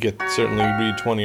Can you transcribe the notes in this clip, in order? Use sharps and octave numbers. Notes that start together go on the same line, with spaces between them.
F#4 C#5 A#5
F5 G5 F6